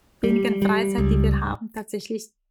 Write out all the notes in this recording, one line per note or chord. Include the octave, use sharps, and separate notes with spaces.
G3
G3
C#2